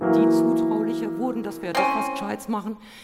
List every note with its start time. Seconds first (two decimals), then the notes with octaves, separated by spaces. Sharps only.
0.01 E3 F#3 A#3
1.75 C4 C#4